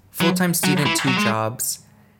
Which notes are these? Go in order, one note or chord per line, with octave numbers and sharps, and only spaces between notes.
F#3
F#3
E3
F#3
G#3